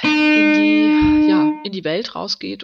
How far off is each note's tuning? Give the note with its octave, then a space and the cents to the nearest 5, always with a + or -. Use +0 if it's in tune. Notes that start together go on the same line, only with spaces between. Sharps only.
D#4 -40